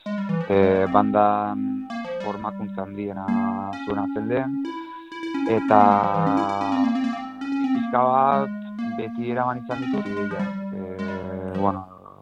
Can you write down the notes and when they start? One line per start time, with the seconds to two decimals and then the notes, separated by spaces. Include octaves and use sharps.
0.06 G#3
0.18 G3
0.29 E3
0.41 F3
0.52 G3
0.63 G#3
0.75 A#3
0.86 C4
1.90 A#3
2.05 F3
2.20 G3
3.28 A#3
3.73 C#4
4.65 E4
5.12 E4
5.23 E4
5.34 C#4
5.46 E4
5.57 C#4
5.68 C4
5.80 A#3
5.91 G#3
6.03 F3
6.14 E3
6.27 C#4
6.37 E4
6.49 E4
6.61 C#4
6.72 C4
6.84 A#3
6.95 C4
7.04 A#3
7.13 C4
7.41 C#4
7.52 C#4
7.64 C4
7.75 A#3
8.33 G#3
8.79 A#3
9.71 C#4
9.82 C4
9.94 G#3
10.06 G#3
10.17 G#3
10.31 F3
10.39 G3
10.99 G#3
11.08 G3
11.55 F3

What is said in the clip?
e, bandan formakuntzan diena zuen atzen den, eta nik pixka bat beti eraman izan ditut ideia. E, bueno,